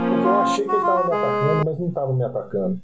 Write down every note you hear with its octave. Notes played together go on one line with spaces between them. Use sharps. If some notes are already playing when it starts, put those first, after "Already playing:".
Already playing: F3 A#3 C#4
F4
F#4
F4
F#4
G#3 G#4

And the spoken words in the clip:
Porque eu achei que ele estava me atacando, mas não estava me atacando.